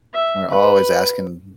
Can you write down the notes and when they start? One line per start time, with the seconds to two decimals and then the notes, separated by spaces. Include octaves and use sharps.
0.14 E5
0.50 B4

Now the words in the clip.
we're always asking.